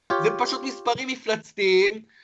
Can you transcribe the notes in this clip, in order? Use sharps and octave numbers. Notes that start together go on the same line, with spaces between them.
F4 G4 C#5